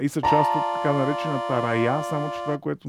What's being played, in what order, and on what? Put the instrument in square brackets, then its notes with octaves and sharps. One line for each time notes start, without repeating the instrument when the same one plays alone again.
[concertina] F4 D5 [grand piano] A5 A#5